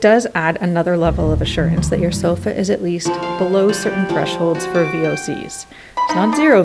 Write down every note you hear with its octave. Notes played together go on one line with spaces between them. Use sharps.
C2
D#1
F4
E3
D2
G3
F#1
F3
F5
G3
G4
F3
F#4
D6
G5
B5
D#4
D4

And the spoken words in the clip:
does add another level of assurance that your sofa is at least below certain thresholds for VOCs. It's not zero